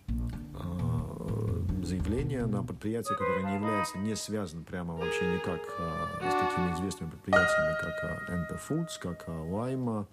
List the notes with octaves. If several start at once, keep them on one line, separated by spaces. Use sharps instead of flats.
A#1
D3
A#2
E3
A2
F2
D3
D#2
B2
B2
C#5 D#6
B4 C5
F5 A5
D#4 B5
G#4 A#4
D5
D4 F#4
D#5 F6